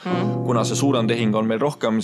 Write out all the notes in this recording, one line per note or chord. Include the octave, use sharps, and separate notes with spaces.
B2 E3 G3 C#4 F4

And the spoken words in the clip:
Mm.. kuna see suurem tehing on meil rohkem